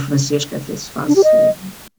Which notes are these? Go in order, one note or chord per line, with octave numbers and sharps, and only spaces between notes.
D4
G4
D#5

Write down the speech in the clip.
francês, quero ver se faço